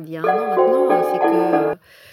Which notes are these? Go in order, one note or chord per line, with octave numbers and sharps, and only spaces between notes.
A4 D5 F#5
F#4 C5 G5
D4 A4 D5 G5
E4 A4 D5 F#5 A5
D4 A4 D5 F#5